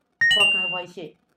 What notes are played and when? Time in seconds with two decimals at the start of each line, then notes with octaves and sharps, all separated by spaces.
0.21 A#6
0.31 F#7
0.40 F7